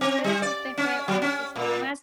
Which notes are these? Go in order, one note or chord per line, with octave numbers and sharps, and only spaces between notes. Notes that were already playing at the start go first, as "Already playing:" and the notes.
C4
G3
D5
C#4
F#3
C#4
A#2